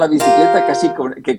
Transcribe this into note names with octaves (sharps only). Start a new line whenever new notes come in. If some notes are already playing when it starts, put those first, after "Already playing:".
F4 G4 A#4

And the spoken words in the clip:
la bicicleta casi que